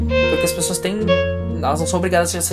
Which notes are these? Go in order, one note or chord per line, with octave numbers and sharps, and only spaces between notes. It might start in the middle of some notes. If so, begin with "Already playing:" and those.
C5
C#5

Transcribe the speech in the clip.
Porque as pessoas têm. Elas não são obrigadas